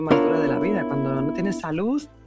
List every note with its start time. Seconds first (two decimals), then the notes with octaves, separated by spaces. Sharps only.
0.11 B3 D4 E4 F4 A#4 C#5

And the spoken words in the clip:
más dura de la vida, cuando no tienes salud,